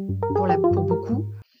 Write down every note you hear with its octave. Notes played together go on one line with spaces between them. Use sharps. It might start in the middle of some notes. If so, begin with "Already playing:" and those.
Already playing: G3
G2
A#4
G2
G#4
F3 G4
F4
G2
G4
G#2 A#4
G#2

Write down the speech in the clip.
pour, la, pour beaucoup,